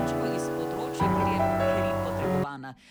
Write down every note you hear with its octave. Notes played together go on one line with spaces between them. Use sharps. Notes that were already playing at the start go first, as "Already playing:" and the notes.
Already playing: E2 C#3 E3 B3 D4 E5 G5
G1 F#2 E3 G3 G5 B5
G5 B5
E5 G5
C#5 E5
C#3 F#3